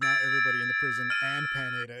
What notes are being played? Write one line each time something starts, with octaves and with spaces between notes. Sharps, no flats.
E6 G#6 A6 D7
F6 D#7